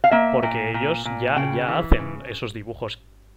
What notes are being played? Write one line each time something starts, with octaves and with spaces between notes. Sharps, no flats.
F5
A#3 E5
A#2
A#2
A#2
C#3 G5
E3
C#3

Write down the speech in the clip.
porque ellos ya, ya hacen esos dibujos